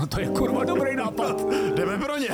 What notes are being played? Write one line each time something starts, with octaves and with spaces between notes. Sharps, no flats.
G2 E3 G3 B3 C4 D#4
G#1 G#3 A3 D#4 G4